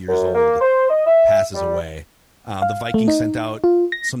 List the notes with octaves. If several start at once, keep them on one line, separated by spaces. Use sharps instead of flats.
F#2
A#3
C5
D#5
E5
G3
F5
A3
D#4
F4
A#6